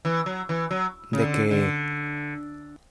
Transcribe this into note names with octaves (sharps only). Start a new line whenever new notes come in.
E3
F#3
E3
F#3
C#3
D3
D3